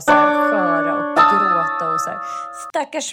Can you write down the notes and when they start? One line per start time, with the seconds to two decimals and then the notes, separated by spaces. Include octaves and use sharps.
0.08 D4 C#5 D6
1.16 F5 A5 D#6 E6